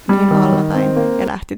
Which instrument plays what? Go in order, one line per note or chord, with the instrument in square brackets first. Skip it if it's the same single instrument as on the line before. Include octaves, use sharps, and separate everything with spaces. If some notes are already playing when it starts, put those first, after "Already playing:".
[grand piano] G3
D#3
D#3
C4
A#3